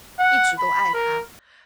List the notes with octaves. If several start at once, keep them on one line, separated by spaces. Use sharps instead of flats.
F#5
B5
A#4